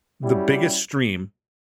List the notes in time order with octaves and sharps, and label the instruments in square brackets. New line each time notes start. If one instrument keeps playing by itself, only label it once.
[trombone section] G3 C#4 E4 F#4 G4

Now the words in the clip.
the biggest stream